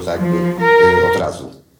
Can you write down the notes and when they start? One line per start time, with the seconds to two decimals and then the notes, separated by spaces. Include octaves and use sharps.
0.19 F3
0.61 A#4